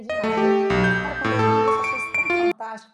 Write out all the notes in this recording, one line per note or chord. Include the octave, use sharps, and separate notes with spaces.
D#5
A3
G4
B1
G6
A2
A4
C#6
D7
D7
F4